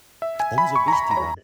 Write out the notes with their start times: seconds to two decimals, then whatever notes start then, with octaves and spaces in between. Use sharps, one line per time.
0.22 E5
0.40 G#5
0.58 B5
0.76 C#6
0.88 A#5
0.93 B5
1.11 A#5